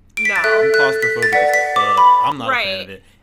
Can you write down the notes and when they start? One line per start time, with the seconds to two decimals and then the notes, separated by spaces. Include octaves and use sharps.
0.17 D7
0.25 B6
0.36 A6
0.44 A4 E5 F#6
0.74 F#6
1.02 B6
1.23 A6
1.32 B4 D5 F#5 B6
1.54 B6
1.76 D6
1.98 B5